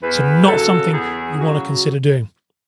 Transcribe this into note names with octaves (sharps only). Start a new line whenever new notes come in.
E2 B4
C#3 F#3 A4
E2 G#4
C#3 F#3 F#4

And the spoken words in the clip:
So not something you want to consider doing.